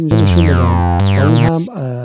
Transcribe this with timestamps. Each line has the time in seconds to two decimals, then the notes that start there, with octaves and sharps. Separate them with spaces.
0.11 A2
0.20 G2
0.30 F2
1.00 G2
1.29 A#2